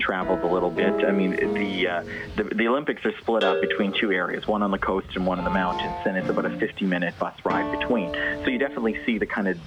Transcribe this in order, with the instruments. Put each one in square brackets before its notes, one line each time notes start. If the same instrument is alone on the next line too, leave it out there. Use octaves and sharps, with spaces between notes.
[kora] D#3 E4 B4
G3 G#3 E4
G#2 A#3
[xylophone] G4 A#4 B4 C#5 G#6
[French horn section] D#3 G#3 [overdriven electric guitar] F5 A5
[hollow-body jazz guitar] F4 F#5
[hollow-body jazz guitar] F2 D3 F3 [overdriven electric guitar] A#3 [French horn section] C5 C#5
[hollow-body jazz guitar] A3 D4